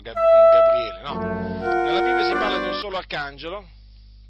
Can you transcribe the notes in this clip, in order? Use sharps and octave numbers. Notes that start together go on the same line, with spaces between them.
E5
F#2 F3 A3
F4 A#4 F#5
G3 B3 D4 F#4 C5 D5